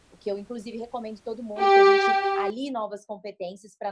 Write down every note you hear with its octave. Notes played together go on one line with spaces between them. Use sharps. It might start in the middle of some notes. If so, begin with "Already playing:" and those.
G4